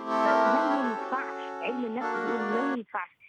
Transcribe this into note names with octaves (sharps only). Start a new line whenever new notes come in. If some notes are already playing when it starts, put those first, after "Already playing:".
Already playing: A3 C4 E4 G4
A4
A#4
B4
C5
C#5
A4
C#4 F#4
A#3 D4 F#4 A4
A#4
A4
D5
C#5